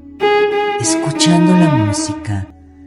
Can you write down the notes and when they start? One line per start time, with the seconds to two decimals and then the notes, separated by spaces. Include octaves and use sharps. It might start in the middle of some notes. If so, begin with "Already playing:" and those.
0.21 G#4
0.53 G#4
0.84 E4
1.17 D#4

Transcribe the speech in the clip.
escuchando la música